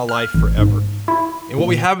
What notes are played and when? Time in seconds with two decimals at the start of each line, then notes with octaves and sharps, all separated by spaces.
0.09 F6
0.34 A1
0.58 G#2
1.08 E4
1.58 A#2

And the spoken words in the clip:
life forever. And what we have